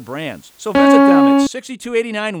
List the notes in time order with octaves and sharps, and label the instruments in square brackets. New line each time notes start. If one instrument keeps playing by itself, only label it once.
[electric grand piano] C#4